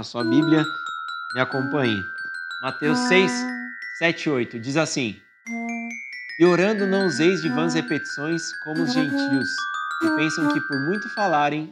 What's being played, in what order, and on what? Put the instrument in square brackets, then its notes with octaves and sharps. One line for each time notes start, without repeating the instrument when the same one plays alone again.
[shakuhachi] E4 [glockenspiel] F#6
[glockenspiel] F6
E6
F6
E6
F6
F#6
[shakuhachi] C#4 [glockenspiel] G6
[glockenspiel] G6
G6
F#6
F6
F#6
[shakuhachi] B3 [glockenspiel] G6
[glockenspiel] A6
B6
A#6
B6
[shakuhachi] A#3 [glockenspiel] C7
[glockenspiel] D7
C#7
B6
A#6
A6
G#6
[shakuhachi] B3 [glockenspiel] G6
[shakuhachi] A#3
[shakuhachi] B3 [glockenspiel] G6
[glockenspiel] F#6
[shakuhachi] A#3
[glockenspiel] F6
[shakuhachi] B3 [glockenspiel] A6
[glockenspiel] G6
F#6
F#6
G#6
[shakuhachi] C4 [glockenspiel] G#6
[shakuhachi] B3
C4
[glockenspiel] G6
[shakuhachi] C#4
[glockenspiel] F#6
F#6
G6
D6
D#6
F6
[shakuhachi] E4
[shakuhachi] D#4 [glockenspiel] G6
[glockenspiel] F#6
[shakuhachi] D4
[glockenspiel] G6
G#6
G#6
G6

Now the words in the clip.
a sua Bíblia? Me acompanhe. Mateus 6, 7 e 8 diz assim: E orando não useis de vãs repetições como os gentios, que pensam que por muito falarem